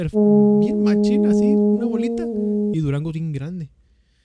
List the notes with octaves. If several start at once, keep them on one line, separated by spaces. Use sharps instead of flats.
G#3
G#3
A#3
G#3